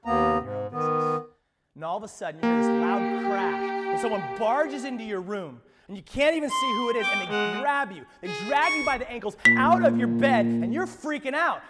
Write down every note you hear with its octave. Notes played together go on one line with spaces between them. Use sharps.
D#2 A#3 B3 A#5
G#2
D#3 B3
A#3 G4
C6
G5 D6
G#3 F#5
G#4
C#6
A#2 B6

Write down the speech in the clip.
minding your own business and all of a sudden, you hear this loud crash, and someone barges into your room, and you can't even see who it is, and they grab you. They drag you by the ankles out of your bed, and you're freaking out.